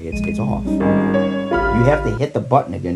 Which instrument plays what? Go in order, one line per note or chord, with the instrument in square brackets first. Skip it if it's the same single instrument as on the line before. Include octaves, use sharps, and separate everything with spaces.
[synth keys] A#1 G#3 D#7
G3 C#4 D#4
[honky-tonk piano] G#1 G#3
C#5
[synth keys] A1 D3 G4 [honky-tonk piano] F4 B5 F6